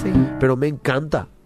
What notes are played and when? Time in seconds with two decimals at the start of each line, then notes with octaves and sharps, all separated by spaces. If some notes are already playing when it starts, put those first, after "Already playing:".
Already playing: C2 D#3
0.15 C3